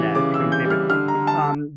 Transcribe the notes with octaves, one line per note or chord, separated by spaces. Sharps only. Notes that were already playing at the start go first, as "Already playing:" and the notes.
Already playing: C#3 E3 G3
C#3 D6
E6
E3
G6
G3
F6
D3 F6
A#5
D3
A5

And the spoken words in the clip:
that, if you can believe it. Um,